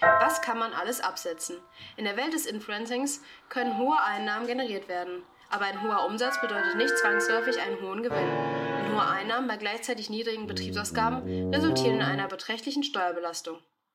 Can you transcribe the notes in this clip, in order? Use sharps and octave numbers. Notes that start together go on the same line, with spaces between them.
E5 C6 E6 G6 A#6
G5
G#5 E6
C#5 E5 G5 C#6 F#6
E4 F4 A#5 G6
A4 A#4 G6
A#2 D3 E3 C#4
F#2
E2
F#2
C3
C#3